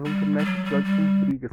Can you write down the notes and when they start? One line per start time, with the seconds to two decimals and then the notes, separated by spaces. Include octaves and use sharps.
0.05 G3
0.38 G3
0.45 F#3
0.65 G3
0.84 G3